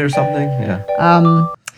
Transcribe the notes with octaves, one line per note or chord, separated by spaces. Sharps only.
B4 D5 G5
B4 D5 G5
D6